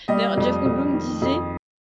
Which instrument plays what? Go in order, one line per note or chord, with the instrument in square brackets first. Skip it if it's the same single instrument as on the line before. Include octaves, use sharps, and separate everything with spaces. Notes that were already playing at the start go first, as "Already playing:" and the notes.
[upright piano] G3 D#5
F2
F2
D#3
F2